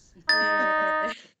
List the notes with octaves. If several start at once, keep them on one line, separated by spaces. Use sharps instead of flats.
D#4 A6